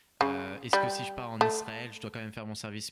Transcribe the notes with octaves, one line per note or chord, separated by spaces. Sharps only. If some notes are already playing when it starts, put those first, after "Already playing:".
C#3
G3
A3